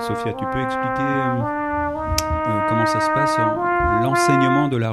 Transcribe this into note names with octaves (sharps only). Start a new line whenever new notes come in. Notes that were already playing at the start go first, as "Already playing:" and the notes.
Already playing: A#3
C4
D4
D#4
F4
F4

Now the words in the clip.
Sophia, tu peux expliquer euh, euh, comment ça se passe, en- l'enseignement de la